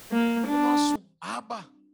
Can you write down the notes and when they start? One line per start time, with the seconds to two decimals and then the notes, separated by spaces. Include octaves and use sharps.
0.12 A#3
0.47 D4